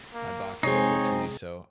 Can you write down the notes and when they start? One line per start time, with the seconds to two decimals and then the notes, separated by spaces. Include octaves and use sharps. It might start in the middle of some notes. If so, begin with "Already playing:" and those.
0.14 A#3
0.63 C3 G#3 C4 D#4 G#4 C5 C#5 G#5